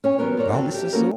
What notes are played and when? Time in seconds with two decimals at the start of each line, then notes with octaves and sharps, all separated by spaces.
0.04 C#4 C#5 G#5
0.18 E3 F#3 G3 B3 A#4 C5
0.37 F4 F#4 A#4 C#5 D5
0.52 F2 D3 C4 F#4 A4 A5
0.74 G4 E5
0.93 A#3 B3 C#4 F#4 A4 A#4